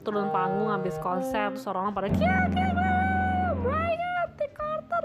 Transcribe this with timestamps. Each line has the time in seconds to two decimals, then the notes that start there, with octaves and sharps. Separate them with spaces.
0.02 D#3
1.09 C4
2.08 F2 F3 G3 A3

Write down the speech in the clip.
turun panggung habis konser terus orang, -orang pada kia kia Brian T. Carter.